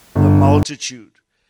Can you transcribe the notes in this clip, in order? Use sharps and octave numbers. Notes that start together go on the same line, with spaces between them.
G1